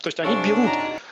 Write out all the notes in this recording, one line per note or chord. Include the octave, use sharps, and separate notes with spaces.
C3 G#3 C#4 D4 A4 C#5 F5
D#4 F#4 A#5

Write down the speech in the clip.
То есть они берут